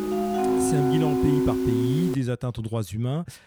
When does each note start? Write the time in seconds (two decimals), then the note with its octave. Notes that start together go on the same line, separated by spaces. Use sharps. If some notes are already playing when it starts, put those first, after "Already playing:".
Already playing: G#3 D#4 F#4
0.12 F5
0.34 C4 F#4 F#5
1.04 C4 F#4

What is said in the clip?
C'est un bilan pays par pays des atteintes aux droits humains